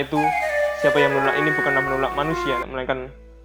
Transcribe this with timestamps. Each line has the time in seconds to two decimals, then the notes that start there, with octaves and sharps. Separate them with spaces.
0.16 G#5
0.24 F#5
0.32 F5
0.41 D#5
0.49 D5
0.80 D5
0.95 B4
1.10 G#4
1.25 F#4
2.21 F#4
2.31 F4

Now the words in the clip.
itu, siapa yang menolak ini bukanlah menolak manusia, melainkan